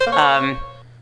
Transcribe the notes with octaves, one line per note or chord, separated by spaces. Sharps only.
C5
A#3
C#5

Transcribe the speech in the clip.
Um,